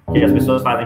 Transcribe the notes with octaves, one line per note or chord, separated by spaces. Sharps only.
E2
D3
G2
C3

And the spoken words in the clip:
Que as pessoas fazem